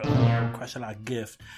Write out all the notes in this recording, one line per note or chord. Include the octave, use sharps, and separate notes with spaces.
D3
A2
C3
A#2